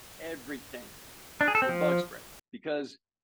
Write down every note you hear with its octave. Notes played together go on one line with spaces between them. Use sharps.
D4
G#4
A4
C4
F3